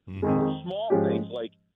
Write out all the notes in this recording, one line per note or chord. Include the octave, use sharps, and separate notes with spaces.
F2 D#3 G#3
G#2 F3 G#3 C#4 G4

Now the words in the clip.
Mm-hmm. Or small things like